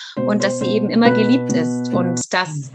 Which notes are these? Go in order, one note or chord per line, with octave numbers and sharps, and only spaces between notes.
B2 C5
C5
B2 C5
B2 B4
B2
B2